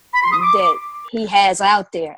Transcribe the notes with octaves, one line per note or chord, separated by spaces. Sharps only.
B5
C6
D#6
D6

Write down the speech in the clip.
that He has out there.